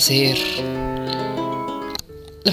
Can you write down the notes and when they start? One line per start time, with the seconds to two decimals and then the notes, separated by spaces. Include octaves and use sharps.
0.07 D#4
0.25 F#3
0.40 D5
0.58 C3
0.75 A4
1.07 A4
1.19 G#3
1.37 E4
1.52 C#6
1.68 C#4
1.82 G#4